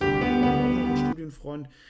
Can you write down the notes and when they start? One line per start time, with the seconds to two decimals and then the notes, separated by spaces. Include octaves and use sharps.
0.01 D2 D3 G3 G4
0.21 B3
0.42 D2 D3 G3 B3
0.84 D3 G3